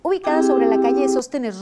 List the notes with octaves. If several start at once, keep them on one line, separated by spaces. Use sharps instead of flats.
C4 E4 G4 G#4 G5 D6